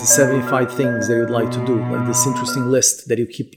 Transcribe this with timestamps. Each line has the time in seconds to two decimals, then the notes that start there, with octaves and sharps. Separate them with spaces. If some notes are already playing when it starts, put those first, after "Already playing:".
Already playing: B2 A5
0.10 D5
0.29 F#4
0.47 B4
0.65 B4
0.84 D5
1.02 D5
1.20 B2 B4
1.38 F#4
1.57 A5
1.75 A5
1.93 B4
2.12 B5
2.29 B5
2.48 B4